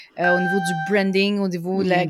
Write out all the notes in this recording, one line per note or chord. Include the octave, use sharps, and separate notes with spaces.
G5 G6